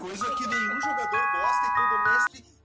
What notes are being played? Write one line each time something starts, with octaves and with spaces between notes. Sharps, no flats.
D#6
F#6 B6
G#5
C#6 G#6 D#7
B5
D#6 A#6
F#6